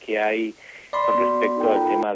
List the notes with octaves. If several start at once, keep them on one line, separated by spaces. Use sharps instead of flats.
D5 B5 C6
B3 F#4
D#4 A4 G5
F4 A#4 B5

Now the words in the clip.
que hay con respecto al tema